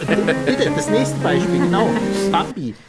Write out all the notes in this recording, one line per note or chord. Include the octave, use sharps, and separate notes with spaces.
G#3 C4
E3 C4
C#2
C#2 C#4
C#2 D4
C#2
D#4
C#3
C#2
C4
F3 C#4
F3
B1
A#3
D#3 C4
G3
G3
D#3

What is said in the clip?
Bitte, das nächste Beispiel, genau. Bambi.